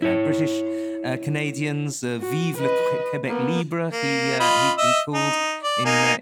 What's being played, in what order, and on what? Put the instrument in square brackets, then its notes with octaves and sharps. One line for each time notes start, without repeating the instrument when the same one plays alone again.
[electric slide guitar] E4 C#5
[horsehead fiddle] F#4
B4 D#5
A#3 B3
[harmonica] A#3
F4 D#5 B5
D#5 E5 E6
D#4
D5
A#3 D#4 G#5